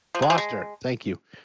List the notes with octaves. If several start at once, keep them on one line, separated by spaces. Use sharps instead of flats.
F3
G#3
F3
G#3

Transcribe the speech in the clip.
Gloucester. Thank you.